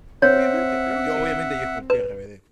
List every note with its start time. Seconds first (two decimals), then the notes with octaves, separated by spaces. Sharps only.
0.22 C4 C#5 E5 F#5
1.90 B4